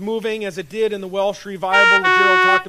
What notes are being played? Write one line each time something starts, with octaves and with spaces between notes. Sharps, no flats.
A#4
F#4